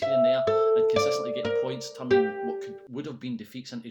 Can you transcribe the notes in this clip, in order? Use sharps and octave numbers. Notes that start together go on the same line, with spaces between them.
E5
A4
D5
A#4
G4